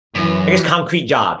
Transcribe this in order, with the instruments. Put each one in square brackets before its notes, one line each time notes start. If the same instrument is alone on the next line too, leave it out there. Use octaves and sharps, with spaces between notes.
[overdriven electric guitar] F#2 [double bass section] E3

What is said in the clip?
I guess concrete job.